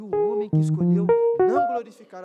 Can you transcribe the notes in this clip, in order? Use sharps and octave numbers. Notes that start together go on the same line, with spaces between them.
G#4
D#3
F3
A#4
F#4
F5